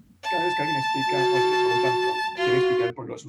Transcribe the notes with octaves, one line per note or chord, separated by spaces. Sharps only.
A5
F#4
F4 F#4